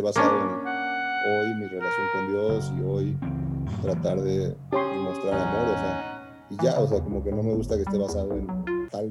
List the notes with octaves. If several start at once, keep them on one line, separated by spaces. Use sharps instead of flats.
A#3 C#4 D4
F#5
A#4
F#1
C#2 E3 C4
F#2 A2 C3 F#3
E3 F#3 G#3 A#3
F#1
C#4 D4 G4 C#5 G#5 C6 D#6
E1 A1 E2 C#4 D#4 F#5
E3
C#3
E2
C#2
A2
G1
E2
G3
E2
B1
F#3
F4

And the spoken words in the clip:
basado en hoy mi relación con Dios y hoy tratar de pues, mostrar amor, o sea, y ya, o sea, como que no me gusta que esté basado en tal